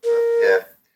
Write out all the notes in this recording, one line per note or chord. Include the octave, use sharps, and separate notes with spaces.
A#4